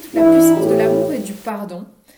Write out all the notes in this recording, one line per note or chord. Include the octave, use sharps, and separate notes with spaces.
G2 E3 E4
A2 E3 G4